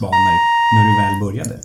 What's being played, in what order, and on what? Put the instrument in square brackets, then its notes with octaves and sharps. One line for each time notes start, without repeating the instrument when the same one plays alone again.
[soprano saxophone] A#5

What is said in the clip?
banor när du väl började?